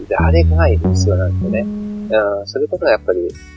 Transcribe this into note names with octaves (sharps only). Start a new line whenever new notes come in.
E2
F#2
F#3
G#3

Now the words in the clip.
誰かがいる必要なんですよね。うん、それこそがやっぱり